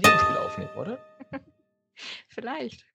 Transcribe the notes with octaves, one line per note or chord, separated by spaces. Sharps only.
D#5 A5